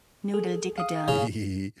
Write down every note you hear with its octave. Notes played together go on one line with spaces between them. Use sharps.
G#4 A4
F5 D#6
C#3